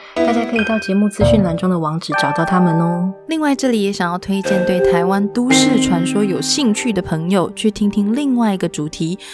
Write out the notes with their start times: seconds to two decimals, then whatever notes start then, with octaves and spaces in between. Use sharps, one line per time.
0.16 B3 E4
0.56 G6 D#7
1.21 D2 A#2 D5
2.12 D5 G5 A5
4.44 D#2 C5
4.79 G4
5.49 D#3 C4 C7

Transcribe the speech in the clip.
大家可以到节目资讯栏中的网址找到他们哦。另外，这里也想要推荐对台湾都市传说有兴趣的朋友，去听听另外一个主题——